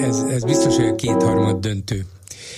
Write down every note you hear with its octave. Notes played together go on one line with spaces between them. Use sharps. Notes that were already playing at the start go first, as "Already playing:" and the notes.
Already playing: A2 G#3 C4
A2 F#3 C4 E4
F#2 D#3 F#3 C4 E4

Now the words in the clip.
Ez, ez biztos, hogy a kétharmad döntő,